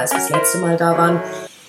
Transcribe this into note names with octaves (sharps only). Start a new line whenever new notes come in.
F#3 C#4 A#4
E4 C5
A2 D#3 F#3